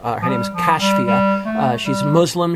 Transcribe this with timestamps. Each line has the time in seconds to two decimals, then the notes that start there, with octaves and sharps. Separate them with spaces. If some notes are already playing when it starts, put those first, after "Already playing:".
0.22 F3
0.28 G3
0.54 F3
0.80 G3
1.06 G3
1.45 A3
1.85 G3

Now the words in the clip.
Uh, her name is Kashfia. Uh, she's Muslim.